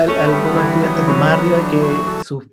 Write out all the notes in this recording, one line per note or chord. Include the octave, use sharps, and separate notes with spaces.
A3 C#4
B3
G3
B3
D3
E3
A3
F#3 B3
E3
F#3 C#4
B3
D4
F#4
A4